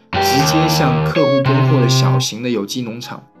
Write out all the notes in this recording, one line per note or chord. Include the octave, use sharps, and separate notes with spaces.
F#2 G4
D#2
C#5
C3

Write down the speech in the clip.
直接向客户供货的小型的有机农场。